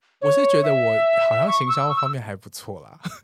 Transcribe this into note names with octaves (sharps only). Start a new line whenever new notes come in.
C#5
E5
C#6
E6
C#6
E6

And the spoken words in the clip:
我是觉得我好像行销方面还不错啦，